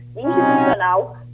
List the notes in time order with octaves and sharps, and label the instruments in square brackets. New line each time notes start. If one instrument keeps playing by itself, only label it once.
[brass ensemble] C3 F#3 C4 D#4 [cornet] C#4